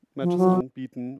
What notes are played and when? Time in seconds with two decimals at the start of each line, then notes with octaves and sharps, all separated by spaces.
0.22 F3
0.38 F#3